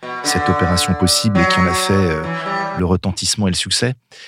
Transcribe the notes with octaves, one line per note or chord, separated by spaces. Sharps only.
B2
D3
F#3
E3
G3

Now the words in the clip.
cette opération possible et qui en a fait euh, le retentissement et le succès.